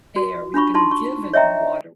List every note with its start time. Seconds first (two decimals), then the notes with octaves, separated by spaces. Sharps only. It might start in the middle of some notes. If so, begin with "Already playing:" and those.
0.16 F#4
0.54 D4 F4 B5 C#6
0.74 D#4 F4 A5 C6
0.91 C#6
1.33 C#5 D#5 E5 G5 A#5